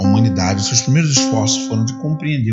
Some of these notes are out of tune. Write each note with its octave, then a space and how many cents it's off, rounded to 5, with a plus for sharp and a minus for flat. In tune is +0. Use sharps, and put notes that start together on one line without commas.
C4 +5
C4 +25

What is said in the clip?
humanidade, os seus primeiros esforços foram de compreender